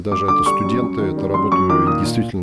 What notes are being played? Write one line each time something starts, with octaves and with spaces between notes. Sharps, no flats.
G2 D6
D3 D6
G3 C#6
F#2
F#2
D#3
G3
F#2 C6
F#2 C#6
D#3 D6
A#2 D#6
A#2